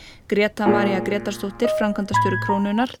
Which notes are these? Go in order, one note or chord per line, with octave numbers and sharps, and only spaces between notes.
A#2 G#3
D#5
A2 B5 G#6
A#5